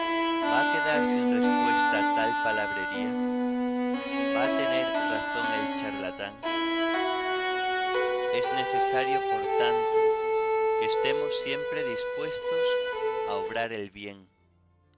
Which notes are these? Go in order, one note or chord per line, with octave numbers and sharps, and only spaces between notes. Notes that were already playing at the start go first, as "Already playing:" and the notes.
Already playing: E4
D4
B3
D4
D4
B3
C#4
E4
D4
C#4
E4
F#4
B4
G4
A4
A4
B4
B4
A4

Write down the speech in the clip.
¿va a quedar sin respuesta tal palabrería? ¿Va a tener razón el charlatán? Es necesario, por tanto, que estemos siempre dispuestos a obrar el bien,